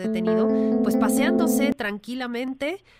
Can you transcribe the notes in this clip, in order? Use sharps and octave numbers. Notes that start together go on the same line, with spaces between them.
A3
A3
C4
B3
C4
C4
A3
B3